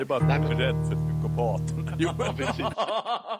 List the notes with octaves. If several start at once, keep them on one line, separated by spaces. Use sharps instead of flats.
D#2 A#2 D#3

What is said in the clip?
är bara att nej, du är rädd för psykopaterna. ja, precis.